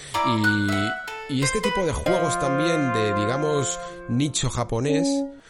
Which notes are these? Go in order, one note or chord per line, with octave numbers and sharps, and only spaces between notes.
E4 D5 A#5 D6
F#6
E5 F#5
A4
C5
B4
F3 F4 C5 D#5
C#4